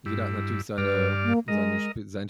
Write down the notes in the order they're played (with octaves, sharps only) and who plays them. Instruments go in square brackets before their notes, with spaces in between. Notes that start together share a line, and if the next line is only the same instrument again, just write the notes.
[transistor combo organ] G2 E4
[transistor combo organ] G2 D5 F6 [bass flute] B4
[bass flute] A#3
[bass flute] G#3 [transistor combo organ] A#4 D#5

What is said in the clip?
Jeder hat natürlich seine seine, sein